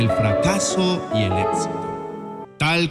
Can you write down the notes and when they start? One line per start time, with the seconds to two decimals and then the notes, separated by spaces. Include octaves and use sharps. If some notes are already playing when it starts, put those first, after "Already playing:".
Already playing: F#2 D3 F#3 A3 D4 C#5
0.09 E5
0.29 D5
0.50 C#5
0.70 F#4
1.11 E4
1.31 G#4
1.41 A4
1.51 F#2 E3 G#3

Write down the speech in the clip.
el fracaso y el éxito. Tal